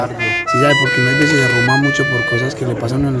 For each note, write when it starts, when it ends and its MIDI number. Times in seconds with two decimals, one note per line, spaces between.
0.19 0.40 65
0.47 0.68 76
0.70 0.85 83
0.85 1.66 71
1.68 1.78 80
1.83 2.50 74